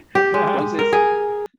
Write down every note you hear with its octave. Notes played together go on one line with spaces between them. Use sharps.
G4
G#3
A#4
G#4